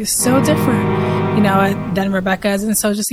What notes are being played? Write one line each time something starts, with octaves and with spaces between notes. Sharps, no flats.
G#2 B2 D#3 E3 G3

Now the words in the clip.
is so different, you know, than Rebecca's. And so just